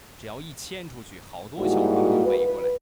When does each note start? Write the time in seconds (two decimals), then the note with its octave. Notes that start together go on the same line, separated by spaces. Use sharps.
1.58 G#2 G3 A#3 E4 F#4
2.25 B4